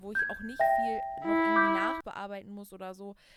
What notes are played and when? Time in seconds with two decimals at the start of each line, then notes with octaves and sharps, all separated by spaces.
0.15 G6 G#6
0.60 E5 G5 A#6
1.25 E4
1.56 D6 G6